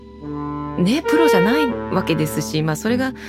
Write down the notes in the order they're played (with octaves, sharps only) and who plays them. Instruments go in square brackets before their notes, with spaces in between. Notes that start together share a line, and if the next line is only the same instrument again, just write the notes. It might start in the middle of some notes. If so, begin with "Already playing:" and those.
[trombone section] D3
A#4
A2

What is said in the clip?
ね、プロじゃないわけですし、まあそれが